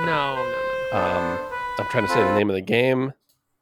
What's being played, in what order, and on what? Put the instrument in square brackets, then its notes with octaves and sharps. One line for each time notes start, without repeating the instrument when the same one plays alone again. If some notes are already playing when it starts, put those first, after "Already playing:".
Already playing: [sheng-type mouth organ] B4
C5
B3 D4 A4
B4
C4 F4 A4